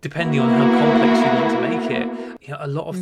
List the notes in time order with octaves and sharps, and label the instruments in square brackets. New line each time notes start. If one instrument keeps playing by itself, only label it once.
[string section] A#3 B3 E4 F#4